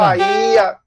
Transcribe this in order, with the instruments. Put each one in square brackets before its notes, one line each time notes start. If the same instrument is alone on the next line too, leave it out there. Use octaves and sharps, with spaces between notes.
[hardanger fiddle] G4